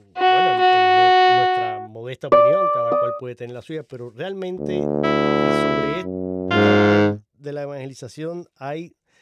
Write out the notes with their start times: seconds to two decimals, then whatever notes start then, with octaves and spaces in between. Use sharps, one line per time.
0.18 F#4
0.59 F#4
2.32 D5
2.92 D#6
4.59 D2
5.04 E4
6.03 F#2
6.51 G#2 F4